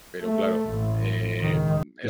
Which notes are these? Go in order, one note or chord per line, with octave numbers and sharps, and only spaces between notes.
A3
A1
C#2 D#3